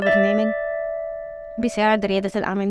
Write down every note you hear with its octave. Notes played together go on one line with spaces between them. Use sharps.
D5 E5